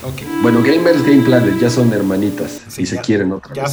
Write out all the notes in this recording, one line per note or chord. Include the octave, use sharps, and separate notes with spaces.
D3 E4
G#3
D3 E4
D3
G#3
D4
G#3
D4